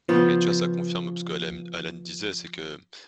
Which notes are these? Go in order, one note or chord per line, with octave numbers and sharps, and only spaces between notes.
C#3 F3 B3 F4